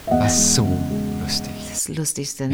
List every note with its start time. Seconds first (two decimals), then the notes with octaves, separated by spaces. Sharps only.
0.07 E5
0.11 E2 D#5 F#5
0.38 G#3
0.64 C#3
0.91 G#3